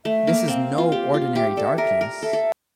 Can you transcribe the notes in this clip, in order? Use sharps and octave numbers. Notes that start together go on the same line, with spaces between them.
A3 E5
A#3
C4 F5
F4
G4
F4
G4 E5
A4 D5
E5
A#4 E5
A#4
A4 E5
A4